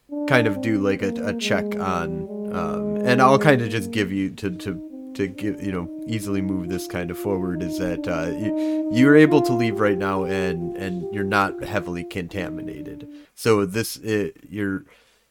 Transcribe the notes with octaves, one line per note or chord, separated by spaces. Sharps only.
D4
C4
A#3
G#3
G3
G#3
A#3
D#4
C4
D4
D#4
D#4
F4
F4
D#4
D4
D#4
D#4
F4
G4
G4
F4
G4
F4
D#4
D4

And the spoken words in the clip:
kind of do like a, a check on, um, and I'll kind of just give you to to to give you know easily move this kind of forward is that uh, you you're able to leave right now and and you're not heavily contaminated. So this it, you're.